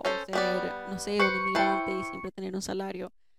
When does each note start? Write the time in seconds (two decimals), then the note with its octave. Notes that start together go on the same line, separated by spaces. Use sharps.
0.05 C#4 A4 C5
0.33 G3 B3 D5
1.20 B4 C5 C#6 C#7
1.55 E4 B4 C5 G5 A5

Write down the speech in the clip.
o ser, no sé, un inmigrante y siempre tener un salario.